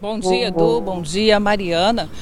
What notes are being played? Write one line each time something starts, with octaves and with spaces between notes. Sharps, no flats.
F#3
E3